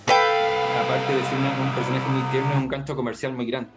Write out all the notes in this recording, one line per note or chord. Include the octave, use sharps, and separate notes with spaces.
C2 A4 B4 F5 G5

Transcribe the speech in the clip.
aparte de ser un personaje muy tierno, es un gancho comercial muy grande.